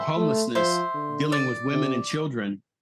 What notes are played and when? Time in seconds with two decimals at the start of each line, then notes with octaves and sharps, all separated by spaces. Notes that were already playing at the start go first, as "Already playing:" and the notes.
Already playing: C5 E5
0.17 A3
0.55 F3 C5 E5
0.94 D3
1.32 D5
1.71 C3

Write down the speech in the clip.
homelessness, dealing with women and children,